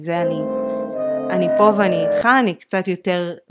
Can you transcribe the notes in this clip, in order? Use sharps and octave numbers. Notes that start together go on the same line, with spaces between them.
G2 D#3 A3 C4 C5
D3 A3 C4 D#5
D#5
F2 C3 D#3 A3 D5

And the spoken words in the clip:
זה, אני, אני פה ואני איתך, אני קצת יותר